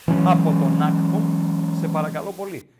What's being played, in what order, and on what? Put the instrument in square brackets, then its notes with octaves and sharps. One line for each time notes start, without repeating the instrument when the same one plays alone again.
[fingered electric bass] E3 F#3 G#3 C#4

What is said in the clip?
από τον Ακπομ, σε παρακαλώ πολύ.